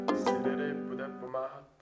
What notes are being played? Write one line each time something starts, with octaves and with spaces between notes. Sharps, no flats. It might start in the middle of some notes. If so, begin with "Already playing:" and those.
Already playing: G3 B3
G#3 C4 D4 F4
G#3
G3 B3 G4 B4
G3 B3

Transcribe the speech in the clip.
Syrii bude pomáhat